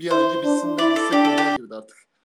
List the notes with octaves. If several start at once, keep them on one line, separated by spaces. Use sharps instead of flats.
E4 C5
D4
E4 D5
A4
D4 G4
A4
G4